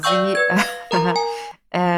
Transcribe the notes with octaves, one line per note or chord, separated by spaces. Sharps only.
D5 F5 G5 C#6 E6 G6
B4 G#6
F5
A#4 A#5
G#5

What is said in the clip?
Sie äh, äh,